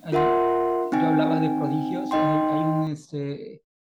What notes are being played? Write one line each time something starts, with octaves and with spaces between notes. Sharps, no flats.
F4 A#4 E5 F#5 C6
C4 D#4 G5 G#5
D#4 D#5 G5 C6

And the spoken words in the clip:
Hay, yo hablaba de prodigios. Hay, hay, un, este,